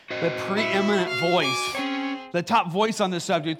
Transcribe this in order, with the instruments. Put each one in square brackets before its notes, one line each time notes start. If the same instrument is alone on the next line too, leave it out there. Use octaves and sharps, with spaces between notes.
[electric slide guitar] F#4 C5 D#5
[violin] E4
F5
G#5 D6
[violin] C4 G#4 [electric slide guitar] C#4 C#5